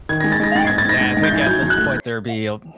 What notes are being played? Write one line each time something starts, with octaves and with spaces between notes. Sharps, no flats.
D#3 G#6
A#6
G#3
A6
G#3 A#6
G#2 A6
G#6
G#2
A6
G#2 A#6
G#2
G#2
G6
E3
G#6
F#3 G6
E2
F#6
A3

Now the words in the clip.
Yeah, I think at this point there be